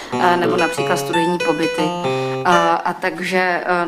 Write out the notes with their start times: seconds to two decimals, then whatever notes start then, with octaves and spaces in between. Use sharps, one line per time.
0.13 B2
0.44 B1
0.59 B4
0.78 C#3
1.13 A5
1.40 B4
1.63 B4
1.78 F3
2.04 C3
2.52 D5